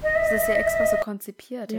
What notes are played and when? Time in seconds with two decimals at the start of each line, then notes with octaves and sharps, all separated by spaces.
0.03 D#5
0.15 E5
0.28 D#5
0.41 E5
0.53 D#5
0.65 E5
0.79 D#5